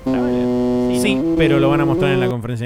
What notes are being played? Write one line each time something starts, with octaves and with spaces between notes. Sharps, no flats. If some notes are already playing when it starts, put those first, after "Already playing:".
C3
B2
C3
E3
E3
F#3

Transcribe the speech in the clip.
Traveler? Sí, pero lo van a mostrar en la conferencia